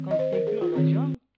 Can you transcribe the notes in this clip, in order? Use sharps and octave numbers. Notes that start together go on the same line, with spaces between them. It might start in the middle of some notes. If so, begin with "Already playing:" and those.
Already playing: D#3 C4
D#5
C5
A#4
G#4
F4
D#3 C4